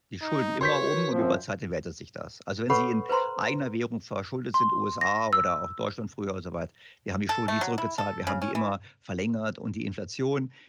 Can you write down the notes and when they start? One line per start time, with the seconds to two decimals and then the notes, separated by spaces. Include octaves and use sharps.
0.22 D#4
0.61 F#4 A#4 B4 C#5 C6 G6 B6
1.12 F#2 F3 C4
2.70 A4 B4 C#5 F#5 B5 C#6
3.09 B4 C5 A#5 C6
4.54 C6
5.01 A#6
5.33 E6
7.29 A4
7.48 A3
7.61 F#3
7.78 E4
7.98 A4
8.27 C#3
8.42 C#4
8.55 E3